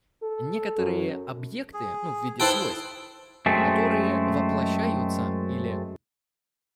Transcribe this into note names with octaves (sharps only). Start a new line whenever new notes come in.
A4
F#2
G#4
E4 A4 B4 C5 G5 A5
F#2 G#3 A3 C4